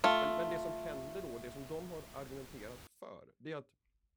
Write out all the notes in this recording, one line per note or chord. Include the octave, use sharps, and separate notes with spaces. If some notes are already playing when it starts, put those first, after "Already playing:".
A3 F4